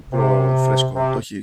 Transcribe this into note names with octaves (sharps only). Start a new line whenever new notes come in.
C3
C3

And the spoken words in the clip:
Pro φρέσκο, το έχει